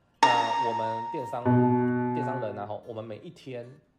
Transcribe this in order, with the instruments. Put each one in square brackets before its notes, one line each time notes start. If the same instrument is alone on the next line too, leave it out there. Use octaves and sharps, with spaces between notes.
[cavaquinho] A#5
[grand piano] B2